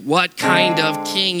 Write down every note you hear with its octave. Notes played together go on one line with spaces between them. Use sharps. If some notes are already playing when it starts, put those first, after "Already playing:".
D3 G#3 C4 D4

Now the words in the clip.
what kind of king